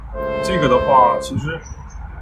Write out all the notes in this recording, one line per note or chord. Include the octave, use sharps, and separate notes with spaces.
C#2 A3 C5